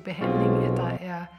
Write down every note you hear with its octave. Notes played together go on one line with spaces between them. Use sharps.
B1 B2 C4 F4 G#4